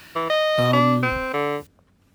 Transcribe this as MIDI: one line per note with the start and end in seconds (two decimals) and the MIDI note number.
0.15 0.30 52
0.30 0.72 75
0.73 0.97 62
1.03 1.33 60
1.34 1.57 50